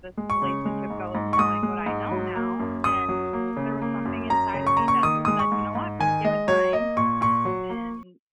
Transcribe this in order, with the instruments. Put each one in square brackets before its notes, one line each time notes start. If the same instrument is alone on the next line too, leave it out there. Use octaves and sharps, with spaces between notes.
[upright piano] G#3
C#6
C#3
G#3
G#2
G#2
C#6
G#3 D#6
G#3
G#2
F#3
A#3
F#2
F#2 D#6
F#3
A#3
C#3
A#3
F#2
F#2 A#5
C#3
C#6
A#3 A#5
C#6
D#3 D#6
G#3 D#6
C#6
G#2
G#2
D#3 G#5
G#3 D#5
F#3 C#5
A#3 D#5
A#2 C#6
A#2 C#6
F#3
A#3